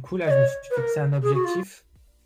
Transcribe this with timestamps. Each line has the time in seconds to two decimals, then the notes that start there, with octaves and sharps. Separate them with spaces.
0.26 D#5
0.30 C#5
0.70 B4
0.77 A#4
1.22 G#4
1.34 F#4
1.44 F4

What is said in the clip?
coup, là, je me suis fixé un objectif